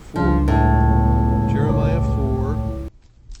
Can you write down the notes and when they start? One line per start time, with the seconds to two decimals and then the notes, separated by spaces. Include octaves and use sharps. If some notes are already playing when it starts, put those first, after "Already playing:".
0.16 G1 C#2 C#3 F3 G3 D4
0.48 A2
0.88 G2 F#3 B3
1.68 A#1 C#5 D6